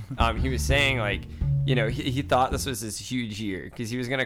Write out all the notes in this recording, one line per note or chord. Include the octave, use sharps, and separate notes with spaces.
B3
D2
A#2
D#2
C#3
F2
F2